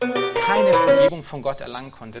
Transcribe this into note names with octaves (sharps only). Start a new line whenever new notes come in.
B3
G4
A#4
C5
E3
C#4